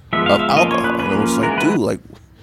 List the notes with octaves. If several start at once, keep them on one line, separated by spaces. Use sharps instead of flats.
F3 G#3 B3 E5
F5
E5
F3 A#3 C#4 D#5
C#5
B4
F3 A#3 C#4 B4
E3 G#3 B3 A#4
B4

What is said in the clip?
of alcohol, and it was like, dude, like,